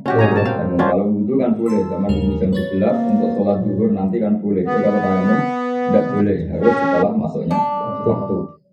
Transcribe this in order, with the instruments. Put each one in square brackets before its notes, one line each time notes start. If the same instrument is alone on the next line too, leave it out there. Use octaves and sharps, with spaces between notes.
[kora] C#4 F#4 G4
[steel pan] G#4 G#5 A#5
A#4 A5
[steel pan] C4 G5 [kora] F5
[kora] C#4 D4 F4 [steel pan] F#4 C5
[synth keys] A5 C6 E6
D#2 C#3 A#4
B4 C#5 A6
[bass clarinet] A#3
A#2
[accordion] B3
C#4
[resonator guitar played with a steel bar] D4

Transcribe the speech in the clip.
Tayamum. Tayamum kalau wudhu kan boleh, zaman wudhu jam 11 untuk sholat duhur nanti kan boleh. Tapi kalau tayamum tidak boleh, harus setelah masuknya waktu.